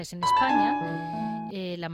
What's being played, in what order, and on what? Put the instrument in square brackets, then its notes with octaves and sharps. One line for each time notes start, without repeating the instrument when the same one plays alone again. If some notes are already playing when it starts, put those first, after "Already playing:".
[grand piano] B5
A5
[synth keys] D4 [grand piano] G#5
[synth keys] E3
A3